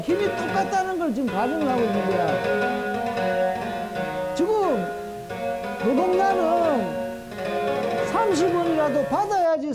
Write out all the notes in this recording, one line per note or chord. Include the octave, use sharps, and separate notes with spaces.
D#3 F#3
G#3
F#3 A#3
G#3 B3
F#3 A#3
G#3 B3
G#3
F#3
F3 G#3
D#3 F#3
F3 G#3
F#3 A#3
G#3 B3
G#3 B3
A#3
B3
F#3 A#3
A#3
F3 G#3
D#3 F#3
F3 G#3
F#3 A#3
G#3 B3
A#3 C#4
B3 D#4
A#3 C#4
A#3 C#4
G#3
F#3 A#3
G#3
F#3
F3 G#3
C#4
B3
A#3
G#3
D#3 F#3
C#3 F3
D#3
C#3 F3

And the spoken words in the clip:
힘이 똑같다는 걸 지금 가정을 하고 있는 거야. 지금 노동자는 30원이라도 받아야지